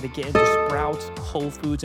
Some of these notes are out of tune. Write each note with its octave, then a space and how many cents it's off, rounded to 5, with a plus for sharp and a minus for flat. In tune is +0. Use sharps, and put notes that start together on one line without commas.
A4 +0 D#5 -5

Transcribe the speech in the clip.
to get into Sprouts, Whole Foods,